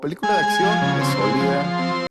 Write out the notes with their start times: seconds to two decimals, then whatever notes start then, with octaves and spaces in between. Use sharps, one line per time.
0.23 G#3 G#5
0.43 G#3
0.62 F3
0.82 C#3
1.01 C4 C6
1.21 G#3
1.40 F3
1.59 F3
1.79 C4